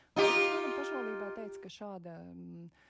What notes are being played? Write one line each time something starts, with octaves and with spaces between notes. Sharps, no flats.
D#4 F4 G4